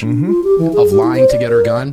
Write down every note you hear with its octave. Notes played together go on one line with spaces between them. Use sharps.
D4
F4
G4
E3
G#4
G4
E4
C5
D5
A#4
D5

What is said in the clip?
Mm-hmm of lying to get her gun.